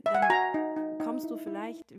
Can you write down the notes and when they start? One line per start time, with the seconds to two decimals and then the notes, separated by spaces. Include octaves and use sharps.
0.06 E5
0.15 F#5
0.22 G#5
0.30 F#4 A#5
0.54 D#4
0.76 D#4
1.00 D#4
1.23 E4
1.47 E4